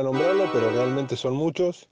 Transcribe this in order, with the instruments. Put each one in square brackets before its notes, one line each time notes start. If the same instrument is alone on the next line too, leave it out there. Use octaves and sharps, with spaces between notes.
[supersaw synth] D#4 G4 B4 F#5 C#6 E6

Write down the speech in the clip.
de nombrarlo, pero realmente son muchos.